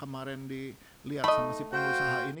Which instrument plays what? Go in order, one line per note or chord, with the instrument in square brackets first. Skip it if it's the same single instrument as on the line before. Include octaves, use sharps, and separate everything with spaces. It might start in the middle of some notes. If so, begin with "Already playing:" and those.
[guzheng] A3 [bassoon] D#4 [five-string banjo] D#5 B5
[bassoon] F#4 [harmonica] C5 F5 G5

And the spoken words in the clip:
kemarin dilihat sama si pengusaha ini